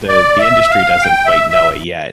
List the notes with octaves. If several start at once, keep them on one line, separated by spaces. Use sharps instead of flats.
D5
E5
F5
G5
E5
E5